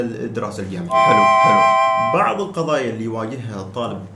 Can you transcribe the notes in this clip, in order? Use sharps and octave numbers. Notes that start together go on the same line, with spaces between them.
E5 G5 C6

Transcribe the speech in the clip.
الدراسة الجامعية. حلو حلو. بعض القضايا اللي يواجهها الطالب